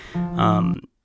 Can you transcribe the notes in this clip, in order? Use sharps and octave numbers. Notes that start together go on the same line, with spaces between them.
F3